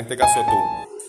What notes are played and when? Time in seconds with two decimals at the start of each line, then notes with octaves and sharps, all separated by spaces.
0.22 G#5
0.48 A5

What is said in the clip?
este caso tú,